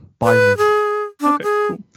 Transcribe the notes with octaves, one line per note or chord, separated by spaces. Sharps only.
B4
G#4
D4
G#4